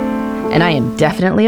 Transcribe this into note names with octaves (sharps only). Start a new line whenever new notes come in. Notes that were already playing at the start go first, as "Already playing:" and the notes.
Already playing: A3 C4 D4
A3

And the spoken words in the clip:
And I am definitely